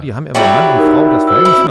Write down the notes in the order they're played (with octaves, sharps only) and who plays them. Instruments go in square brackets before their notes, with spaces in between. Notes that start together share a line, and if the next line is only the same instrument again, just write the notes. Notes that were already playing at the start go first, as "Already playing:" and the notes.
[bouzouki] F#3 G3 E4
[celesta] D#4 A#4
F#4 C5 E6
[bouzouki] E4